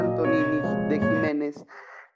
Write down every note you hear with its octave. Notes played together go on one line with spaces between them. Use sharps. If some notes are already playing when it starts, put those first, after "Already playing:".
Already playing: A#2 F#3 D#5
C3 C#5
F3 G#3
A#2 C#5